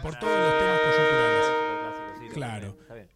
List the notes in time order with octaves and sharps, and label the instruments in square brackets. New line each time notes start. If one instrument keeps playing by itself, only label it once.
[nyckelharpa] D#4 A#4